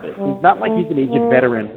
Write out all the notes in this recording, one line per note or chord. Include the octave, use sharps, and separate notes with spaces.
G3
A3
A#3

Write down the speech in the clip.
this. He's not like he's an aged veteran